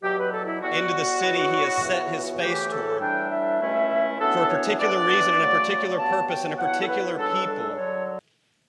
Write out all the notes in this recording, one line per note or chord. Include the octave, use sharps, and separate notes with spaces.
E2 B2 F#3 G4
B4
A4
E4
A2 G3 B3 F#4
E2 B2 F#3 B3 E4
C#2 C#3 E3 B3
D2 C#3 E3 A3 G4
A4
A2 E3 G3 D4 G5
E5
C#2 B2 A3 C#4 E4
F#2 E3 B3 D4 A4
C#5
C#5
A2 E3 B3 D4 D5
C#3 F#3 A3
G2 F#3 B3 A5
G5
G2 F#3 B3 E4 F#5
A4
B4
C#2 C#3 G3 D4 A4
A4
D5
F#2 D3 F#3 C#5